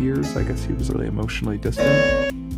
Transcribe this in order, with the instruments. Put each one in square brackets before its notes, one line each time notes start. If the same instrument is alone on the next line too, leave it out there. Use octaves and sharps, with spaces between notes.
[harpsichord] G#4 E5
[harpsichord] E2 D3 A3 [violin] C#5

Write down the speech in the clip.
years. I guess he was really emotionally distant.